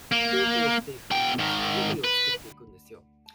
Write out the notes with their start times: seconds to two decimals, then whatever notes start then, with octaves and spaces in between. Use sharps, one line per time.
0.12 A#3
1.11 B2 G5
1.39 G#2 D#3
2.04 B4